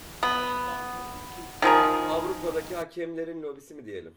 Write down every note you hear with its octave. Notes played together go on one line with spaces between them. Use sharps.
B3
D#3 F3 G#4 A#4